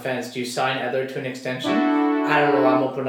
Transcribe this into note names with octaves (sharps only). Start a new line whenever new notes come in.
D4 E4 F#4 A4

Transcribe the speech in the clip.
fence? Do you sign Edler to an extension? I don't know. I'm open